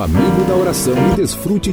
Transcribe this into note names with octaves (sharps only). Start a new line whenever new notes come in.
F2 D3 G3 A#3 F4
D3 G3 A#3 F4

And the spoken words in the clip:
amigo da oração e desfrute